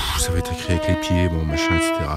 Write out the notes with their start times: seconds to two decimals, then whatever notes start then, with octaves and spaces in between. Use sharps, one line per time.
0.18 B3
0.64 D#4
1.50 E4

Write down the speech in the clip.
ça va être écrit avec les pieds, bon, machin, etc.